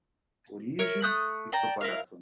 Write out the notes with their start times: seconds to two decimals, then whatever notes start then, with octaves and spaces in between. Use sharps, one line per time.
0.79 A#4 C#5 E5
1.02 A3 D#6 F#6 G6
1.52 D5 G5 A5 A#5
1.81 E4 A#4 F5